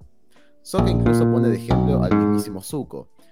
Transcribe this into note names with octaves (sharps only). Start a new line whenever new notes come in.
A#1
A#2
B1
G#2